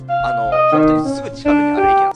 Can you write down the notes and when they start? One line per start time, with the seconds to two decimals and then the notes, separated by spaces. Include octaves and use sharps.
0.10 F5
0.52 D#5
0.72 D#3
1.05 C#4
1.45 D4
1.77 G4